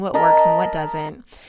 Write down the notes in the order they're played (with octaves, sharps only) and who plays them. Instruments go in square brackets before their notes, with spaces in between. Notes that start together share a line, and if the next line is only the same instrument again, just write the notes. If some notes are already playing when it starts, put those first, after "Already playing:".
[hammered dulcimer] A#4 D#5 A5 B5